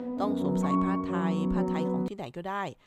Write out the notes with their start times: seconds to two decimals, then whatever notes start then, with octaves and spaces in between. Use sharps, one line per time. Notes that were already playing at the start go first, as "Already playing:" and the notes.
Already playing: B3
0.16 F#2
0.39 F#3
0.62 F#2 C#6
0.85 F#2
1.08 F#3
1.31 B3
1.54 F#3
1.77 B3